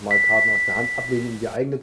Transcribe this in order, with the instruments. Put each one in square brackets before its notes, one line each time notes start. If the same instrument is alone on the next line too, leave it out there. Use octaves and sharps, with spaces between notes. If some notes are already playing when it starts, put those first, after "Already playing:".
[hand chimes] B6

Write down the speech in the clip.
mal Karten aus der Hand ablegen in die eigene